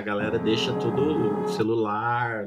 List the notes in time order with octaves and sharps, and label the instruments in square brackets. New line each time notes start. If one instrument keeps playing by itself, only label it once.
[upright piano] F2 [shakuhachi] G#4
[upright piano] A3
F#3
D3
F2
A3
F#3